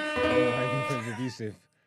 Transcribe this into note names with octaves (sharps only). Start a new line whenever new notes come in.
B3
D#4
B3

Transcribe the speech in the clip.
I don't know how you've been friends with Yusuf